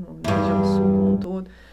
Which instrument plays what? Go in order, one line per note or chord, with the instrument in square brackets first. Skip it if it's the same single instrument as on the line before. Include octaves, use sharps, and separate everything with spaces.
[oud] E2 G2